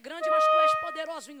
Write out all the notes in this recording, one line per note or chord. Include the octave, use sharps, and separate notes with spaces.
D#5